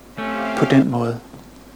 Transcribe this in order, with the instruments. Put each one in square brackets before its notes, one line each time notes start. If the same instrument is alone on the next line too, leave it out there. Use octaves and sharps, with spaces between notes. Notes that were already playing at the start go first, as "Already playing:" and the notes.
[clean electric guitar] A3 [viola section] C4 E5 [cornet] C#4 [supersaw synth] G4 F5